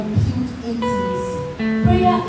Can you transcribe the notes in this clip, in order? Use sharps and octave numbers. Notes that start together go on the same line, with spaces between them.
B4
A3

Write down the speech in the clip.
build intimacy. Prayer